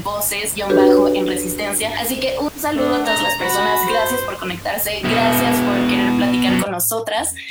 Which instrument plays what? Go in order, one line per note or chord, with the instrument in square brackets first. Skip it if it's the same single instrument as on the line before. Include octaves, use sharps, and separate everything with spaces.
[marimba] D4 F#4 G4 A4 B4 C#5
[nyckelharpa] A3 D4
A#5
F#4 B5
C5
[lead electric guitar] B2 B3 [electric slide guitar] G#3 E4
[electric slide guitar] F#2 F#3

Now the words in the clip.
voces-bajo en resistencia. Así que un saludo a todas las personas. Gracias por conectarse. Gracias por querer platicar con nosotras.